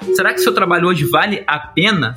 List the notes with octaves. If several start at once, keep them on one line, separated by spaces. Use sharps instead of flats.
F#4
F#4
F4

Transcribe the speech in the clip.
Será que seu trabalho hoje vale a pena?